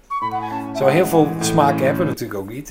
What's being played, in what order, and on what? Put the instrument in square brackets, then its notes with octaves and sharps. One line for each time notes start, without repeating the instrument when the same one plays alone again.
[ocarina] C#6
[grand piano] A2 [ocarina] B5
[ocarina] F#5
G#5
[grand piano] C#4 [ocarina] A5
[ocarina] E5
[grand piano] G#3 [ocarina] F#5
[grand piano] E3
A2
C#4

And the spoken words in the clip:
Zo heel veel smaken hebben we natuurlijk ook niet.